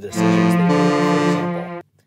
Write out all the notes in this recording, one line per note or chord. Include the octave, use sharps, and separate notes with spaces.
A2 F3
D3